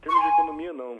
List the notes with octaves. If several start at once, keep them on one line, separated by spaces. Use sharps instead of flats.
C#6
C6
G#5